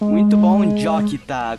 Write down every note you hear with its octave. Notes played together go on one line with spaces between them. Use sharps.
G#3